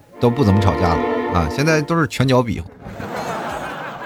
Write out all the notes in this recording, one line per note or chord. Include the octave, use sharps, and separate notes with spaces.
B3 D4 F4 A4 A#4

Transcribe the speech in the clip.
都不怎么吵架了啊，现在都是拳脚比划。